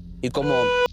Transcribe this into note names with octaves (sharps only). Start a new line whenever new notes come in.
B4